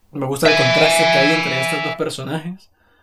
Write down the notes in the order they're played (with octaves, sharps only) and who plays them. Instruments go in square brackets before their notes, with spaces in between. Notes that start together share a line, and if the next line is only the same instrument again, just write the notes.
[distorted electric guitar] E5 G#5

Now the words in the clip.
Me gusta el contraste que hay entre estos dos personajes